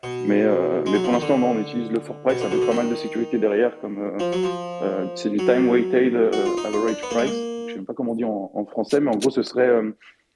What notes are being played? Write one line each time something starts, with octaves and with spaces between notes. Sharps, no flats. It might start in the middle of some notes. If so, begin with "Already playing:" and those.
B2
G#3
F#3
F3
D#3
D3
B2
D3
B2
D3
D#3
F3
F#3
F3
F#3
F#4
F4
D#4
F4
D4
B3
A#3
G#3
A#3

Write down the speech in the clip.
Mais, euh, mais pour l'instant, non, on utilise le floor price avec pas mal de sécurité derrière, comme, euh, c'est du time weighted average price. Je sais même pas comment on dit en, en français, mais en gros, ce serait